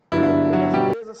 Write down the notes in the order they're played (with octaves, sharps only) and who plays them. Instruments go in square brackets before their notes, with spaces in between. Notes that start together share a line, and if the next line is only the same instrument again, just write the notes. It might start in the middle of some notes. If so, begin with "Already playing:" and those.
[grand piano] G2 D3 F#3 B3 D4 E4
F#3 F#4
B2 F#3 G3 B3 G4